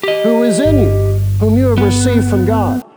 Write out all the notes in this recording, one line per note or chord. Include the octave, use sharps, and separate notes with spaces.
G4 D#5
G1
B3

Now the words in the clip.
who is in you, whom you have received from God?